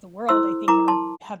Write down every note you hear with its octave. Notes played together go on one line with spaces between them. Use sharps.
E4 A4 C5 C6 E6
E4 A#4 A#5 D6
A5 C6